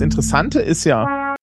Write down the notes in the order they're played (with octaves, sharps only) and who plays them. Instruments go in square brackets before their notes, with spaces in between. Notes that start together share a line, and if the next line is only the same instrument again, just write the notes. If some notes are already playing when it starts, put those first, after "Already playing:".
Already playing: [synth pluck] G#1 F#2 D#3 A3
[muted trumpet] C#4